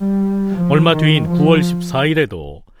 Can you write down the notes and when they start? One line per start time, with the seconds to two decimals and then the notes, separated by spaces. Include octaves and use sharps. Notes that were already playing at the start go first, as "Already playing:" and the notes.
Already playing: G3
0.55 F3
0.92 D#3
1.26 F3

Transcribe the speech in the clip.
얼마 뒤인 9월 14일에도